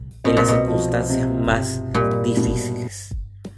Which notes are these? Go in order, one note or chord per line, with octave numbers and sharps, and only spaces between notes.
B2 C4
A#2
B2
F3
C3
C3
A#2 G3
B2